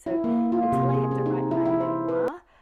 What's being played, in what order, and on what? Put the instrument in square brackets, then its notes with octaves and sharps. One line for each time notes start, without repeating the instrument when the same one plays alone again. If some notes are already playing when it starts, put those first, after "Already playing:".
[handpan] E4
A#3
F4
C3
G#4
C4
D#4
E4
E4
C5
B4